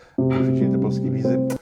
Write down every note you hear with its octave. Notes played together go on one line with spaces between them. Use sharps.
C3
C3
G3
C3
C3
C4